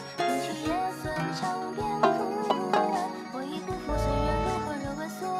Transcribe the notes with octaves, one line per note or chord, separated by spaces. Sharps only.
A3 F4 G#4 F5
D#4
E3 C4
E4 F4 G4
C#4 B5
D#3 G#4
G#1 D2 A2 A4 D5 D#5